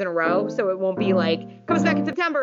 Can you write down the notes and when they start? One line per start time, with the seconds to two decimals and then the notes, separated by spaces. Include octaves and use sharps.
0.24 D#3 A3 C4
0.97 A#2 G3 C4
1.69 A#2 G3 A#3 D4 D#4 D#5
1.87 D4 D5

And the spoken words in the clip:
in a row, so it won't be like comes back in September